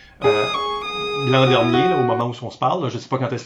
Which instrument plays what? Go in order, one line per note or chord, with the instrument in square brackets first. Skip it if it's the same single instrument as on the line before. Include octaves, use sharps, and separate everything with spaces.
[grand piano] G#4 [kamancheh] D#6
[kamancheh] C#6
D#6
[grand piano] F#4
E4
F#4